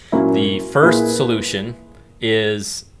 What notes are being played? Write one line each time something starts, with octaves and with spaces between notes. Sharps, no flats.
A#2 F#3 A#3 C#4 E4
A#2 A#3 E4 G#4 B4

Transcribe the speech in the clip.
The first solution is